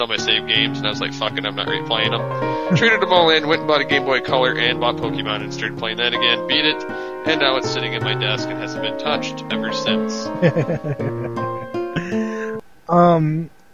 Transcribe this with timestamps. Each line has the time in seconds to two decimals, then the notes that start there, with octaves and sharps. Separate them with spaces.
0.18 D#2 F#4
0.55 C#3
0.92 C#3
1.30 C#3
1.67 D#3 A#4
1.96 C5
2.04 C3 A#4
2.19 C#5
2.31 C5
2.42 D#4 A#4
2.67 C#5
2.79 A3
2.91 C5
3.16 D#3 C#5
3.53 D#4
3.91 F#4
4.28 D#3
4.66 F2
5.02 C#3
5.40 F3
5.77 F3
6.14 D#4 C5
6.34 C5
6.51 D#4 A#4
6.71 F#4
6.89 C4 F#4
7.26 D#4 F4
7.35 F#4
7.45 F4
7.64 C3 A4
8.01 C3 F#4
8.38 C3 D#4
8.76 C#4 D#4
9.05 A#3
9.13 D#3 C4
9.50 A3 C#4
9.69 C5
9.87 A3 C#5
10.25 D#4
10.62 C4
11.00 A#2
11.36 C4 C5
11.74 F4
12.12 A3